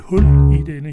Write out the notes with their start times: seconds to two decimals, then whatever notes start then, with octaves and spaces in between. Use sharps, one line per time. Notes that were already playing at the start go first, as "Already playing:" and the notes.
0.17 C#2